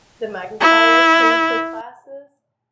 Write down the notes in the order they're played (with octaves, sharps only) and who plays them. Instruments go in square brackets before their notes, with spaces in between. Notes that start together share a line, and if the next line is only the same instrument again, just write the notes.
[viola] E4